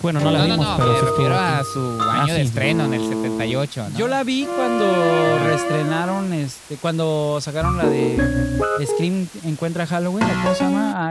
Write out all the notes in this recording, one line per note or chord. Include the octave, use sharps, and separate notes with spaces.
G2 G3
D#4 E4 A#4 D#6
F4 F5 D#6 E6
A2
F4 D5
D2 C3 D6
A#3 D#4 F#4 A4 A#4
C2 B2 C4 D4 C#5 G#6
G#4 C5 D#5 D#6 E6 F#6
G#4 A#4
B1
C#5
C#4